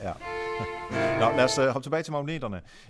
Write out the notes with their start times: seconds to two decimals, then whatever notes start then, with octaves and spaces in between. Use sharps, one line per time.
0.21 F4 A4
0.89 G#2 C3 D#3 E4 F4
1.20 A4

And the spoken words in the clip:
Ja. Nå, lad os uh, hoppe tilbage til magneterne.